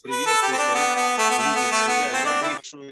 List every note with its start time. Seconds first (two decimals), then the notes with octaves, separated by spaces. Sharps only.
0.10 B4
0.26 A4
0.42 G4
0.52 C4
0.58 D4
0.74 B3
0.96 B3
1.18 A3
1.30 B3
1.39 A3
1.56 B3
1.72 A3
1.88 B3
2.13 C4
2.25 D4
2.42 E4